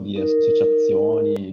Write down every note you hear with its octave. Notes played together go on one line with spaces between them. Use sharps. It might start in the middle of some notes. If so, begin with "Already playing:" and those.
D#4 A#4